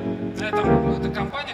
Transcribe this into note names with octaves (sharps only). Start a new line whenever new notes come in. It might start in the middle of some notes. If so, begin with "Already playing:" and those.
Already playing: A2 F#3 A#3 C#4 E4 G#4
G#4
D2 C#3 E3 G3 A#3 G4